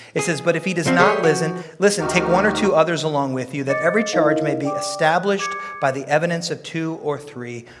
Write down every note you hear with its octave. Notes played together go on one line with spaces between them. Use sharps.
G#4
D2 F3 C4
G3 A3 G#4 C#5
F3 F#4
D2 D#3 D#4 F#4 G4 F6
D#5 D6 A6 C#7
D#4 E4 A#4 C#5 D#5 F5
D5 G5 D6
C#5 F#6
D6 G#6 C#7